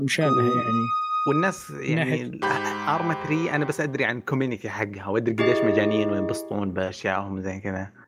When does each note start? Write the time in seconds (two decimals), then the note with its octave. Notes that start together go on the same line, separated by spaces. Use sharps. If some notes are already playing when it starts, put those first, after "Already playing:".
0.21 D#6
2.42 G#2 G4 B5 G6
5.38 E4 G4 G#4 D#5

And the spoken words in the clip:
مشابهة و- يعني. والناس يعني ناحية- Arma 3 أنا بس أدري عن ال community حقها وأدري قديش مجانين وينبسطون باشيائهم زي كذا.